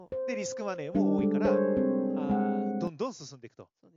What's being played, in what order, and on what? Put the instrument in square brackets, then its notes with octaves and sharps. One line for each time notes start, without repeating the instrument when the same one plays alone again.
[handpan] C5
G3 D4 G4
G#3 A4
G#4 A#4 C5 C#5
C4
G#3 F#5